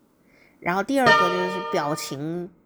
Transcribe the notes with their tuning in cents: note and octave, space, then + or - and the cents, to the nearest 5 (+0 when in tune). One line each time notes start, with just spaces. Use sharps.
A#4 -20 D5 +40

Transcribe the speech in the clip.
然后第二个就是表情